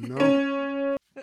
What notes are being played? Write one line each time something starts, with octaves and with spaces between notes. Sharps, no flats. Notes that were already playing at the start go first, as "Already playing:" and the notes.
C#4